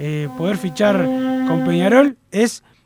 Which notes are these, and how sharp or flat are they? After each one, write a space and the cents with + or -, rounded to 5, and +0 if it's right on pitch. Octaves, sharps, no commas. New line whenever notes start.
C4 -40
C4 -15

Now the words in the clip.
poder fichar con Peñarol es